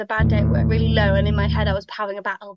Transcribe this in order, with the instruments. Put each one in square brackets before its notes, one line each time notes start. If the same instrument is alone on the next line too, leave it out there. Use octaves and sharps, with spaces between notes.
[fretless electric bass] D#2 A2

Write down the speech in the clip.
a bad day at work, really low, and in my head, I was having a battle.